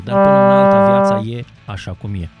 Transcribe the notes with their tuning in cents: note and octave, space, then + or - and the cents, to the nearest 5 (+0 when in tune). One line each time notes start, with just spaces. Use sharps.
G3 +5